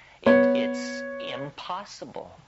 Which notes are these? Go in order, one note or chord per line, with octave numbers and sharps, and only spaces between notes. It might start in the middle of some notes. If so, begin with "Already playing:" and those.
B3 C#5